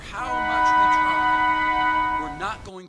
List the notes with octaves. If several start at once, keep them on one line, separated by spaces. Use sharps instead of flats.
D#4 F#5 B5